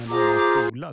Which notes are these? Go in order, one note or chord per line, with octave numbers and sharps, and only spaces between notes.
F4 G#4 C5 A#5 D6
A#5 D6